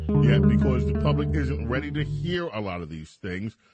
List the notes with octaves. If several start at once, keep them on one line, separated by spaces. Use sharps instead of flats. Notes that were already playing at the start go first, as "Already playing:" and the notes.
Already playing: D#2
G#3
D3
G3
D#2
G#3
D#2 G#3
D#2
A3
D3
D#2
D#2
D3
G#1